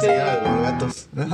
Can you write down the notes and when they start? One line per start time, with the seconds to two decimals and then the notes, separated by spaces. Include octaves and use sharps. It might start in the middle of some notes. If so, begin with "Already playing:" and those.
Already playing: D#5
0.09 F5
0.27 G5
0.45 E2 B2 G5
0.63 G#5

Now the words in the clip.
señora de los gatos.